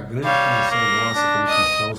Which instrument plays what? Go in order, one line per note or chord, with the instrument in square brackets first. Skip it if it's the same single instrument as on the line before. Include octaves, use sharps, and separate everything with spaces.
[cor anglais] G3 [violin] C#5 F5
[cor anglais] A#3 [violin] A#6
[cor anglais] D4
[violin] D#5 D#6